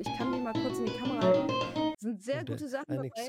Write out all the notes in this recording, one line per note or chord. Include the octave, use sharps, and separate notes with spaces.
G#5
F4
A5
E4
F#4
B4
D4
F#3
D#3
C5
F2
D#4